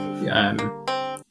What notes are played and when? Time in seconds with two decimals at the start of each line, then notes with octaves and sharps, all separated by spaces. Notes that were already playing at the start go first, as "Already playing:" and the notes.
Already playing: D3 G3 C4 D4 A4
0.59 A#3
0.88 C4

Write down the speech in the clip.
um,